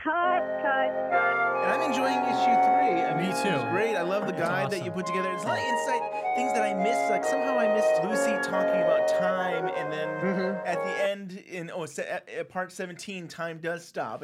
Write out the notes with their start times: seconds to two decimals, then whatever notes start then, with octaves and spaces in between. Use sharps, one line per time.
0.23 F2 C3 F3 G#3 C4 D#5
1.10 F2 C3 F3 A#3 F5
1.54 G#5
1.97 F2 C3 F#3 C#4
2.41 F#5
2.84 C2 C3 F3 A#3 C#4
3.29 G#5
3.72 D#2 D#3 G#3 C4
4.60 C#2 C#3 G#3
5.03 C6
5.47 D#2 D#3 G#3 A#5
5.90 A#5
6.02 G#5
6.13 G#5
6.24 F#5
6.34 C#2 C#3 G#3 C#4
6.78 F5
7.21 F2 D#3 F#3 D#5
8.09 F#2 C#3 F3 A#3 C#4 C#5
8.53 D#5
8.96 D#2 C#3 F#3
9.40 C#5
9.52 A#4
9.62 F#4
9.73 C5
9.84 G#2 D#3 F#3
10.71 G#2 D#3 A#3 C#4 C#5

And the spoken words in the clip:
cut, cut, cut. And I'm enjoying issue three. I mean, Me it's, too. it's great. I love the It's guide that you put together. There's a lot of insight, things that I missed. Like somehow I missed Lucy talking about time, and then Mm-hmm. at the end, in oh, se- at, at part 17, time does stop.